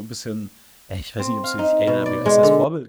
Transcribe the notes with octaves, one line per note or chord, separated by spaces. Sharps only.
C4
F5
D#4
B2
D5
G#3
D3